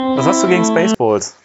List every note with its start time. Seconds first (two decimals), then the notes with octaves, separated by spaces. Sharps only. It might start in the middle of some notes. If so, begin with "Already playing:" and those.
Already playing: C4
0.17 E4
0.48 A3
0.78 A3